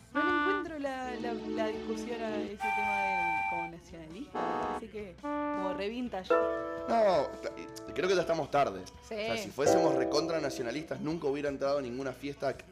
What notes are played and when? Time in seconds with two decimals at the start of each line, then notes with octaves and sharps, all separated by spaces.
0.15 D4
1.01 A3 D#4 F#4 A4
2.60 G5 A5
4.34 A#3 B3 D#4 F#4 G#4 A4
5.24 D4
6.30 E4 A4 B4 D5
9.66 E4 G4 B4 C#5 D#5 F5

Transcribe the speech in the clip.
No le encuentro la, la, la discusión a ese tema del como nacionalista. Me parece que como re vintage. No, creo que ya estamos tarde. Sí. O sea, si fuésemos recontra nacionalistas, nunca hubiera entrado a ninguna fiesta